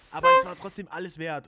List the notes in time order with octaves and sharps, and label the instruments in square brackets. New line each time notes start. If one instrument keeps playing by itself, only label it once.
[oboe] C5